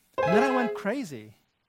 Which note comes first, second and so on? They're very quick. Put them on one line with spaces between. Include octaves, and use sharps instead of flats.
C5 G#5 E5 G#4